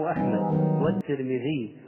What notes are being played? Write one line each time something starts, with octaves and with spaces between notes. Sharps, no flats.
E3 G3 B3 D#4
F3
E3
D#3 F#3 B3 D#4
A#2 G3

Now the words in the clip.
أحمد والترمذي